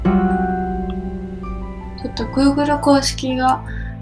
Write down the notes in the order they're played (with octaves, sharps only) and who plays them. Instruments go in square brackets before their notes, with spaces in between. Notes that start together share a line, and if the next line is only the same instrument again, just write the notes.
[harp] F#3 G3 F4 F#4 E5 F#5